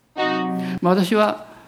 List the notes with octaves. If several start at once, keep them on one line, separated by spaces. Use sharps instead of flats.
C3 F#3 D#4 F#4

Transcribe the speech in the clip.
まあ、私は